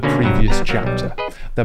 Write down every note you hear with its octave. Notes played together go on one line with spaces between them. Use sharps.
B2 D3 A#3 C#4
C2 G2 F#3 A#5
G3 B3 A#5
F#3 A#3
B1 G3
G#4 B4 D#5